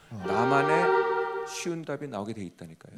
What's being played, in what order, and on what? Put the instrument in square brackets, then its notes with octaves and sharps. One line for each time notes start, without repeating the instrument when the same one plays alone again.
[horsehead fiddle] G4 A#4